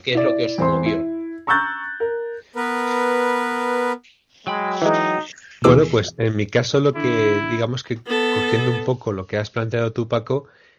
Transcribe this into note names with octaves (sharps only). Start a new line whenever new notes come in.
E4 D5
E2 C4 C5 C6
E4
A#5 C#6 E6 F#6 G6 A6
A#4
B3 A#4 B4
F#3 G#3 G5 B5
E3 G#3 D#4
D#2 B2 E3 G#4 D6 E6
D3 E4
B3 A4